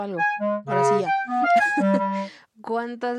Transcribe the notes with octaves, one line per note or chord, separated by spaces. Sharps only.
G#5
G#3
C#3
G5
B3
F5
G#5
G3
G3